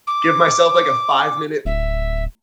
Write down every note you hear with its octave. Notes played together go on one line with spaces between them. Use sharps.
D6
D1 E5